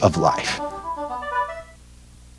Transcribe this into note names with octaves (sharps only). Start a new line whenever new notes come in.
G4
E4
D4
B3
D4
G4
E4
D4
B3
D5
B4
D5
E5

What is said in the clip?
of life.